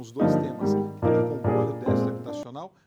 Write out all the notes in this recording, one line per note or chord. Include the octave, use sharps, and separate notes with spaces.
G2 D3 F3 A#3 D#4
G#2 D#3 G3
A#2 F3 A#3 D#4 A#4
A#2 G3 D4 G#4
A#2 G#3 C4
D4